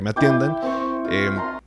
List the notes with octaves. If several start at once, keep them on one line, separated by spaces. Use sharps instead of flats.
E4 G5 D6
C4 C#6
F4
F4 A#5 C6